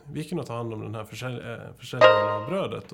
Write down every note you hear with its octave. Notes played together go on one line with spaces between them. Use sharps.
A#4 C5 D#5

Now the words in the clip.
vi kunna ta hand om den här försälj eh, försäljningen av brödet?